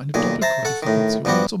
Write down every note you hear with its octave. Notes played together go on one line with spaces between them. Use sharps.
B1 A#2 D#3 G#5
C5 E5 A5 A#5
A4 F#5 C#6
A2 D#3
G2 F3 B3 F#4 G4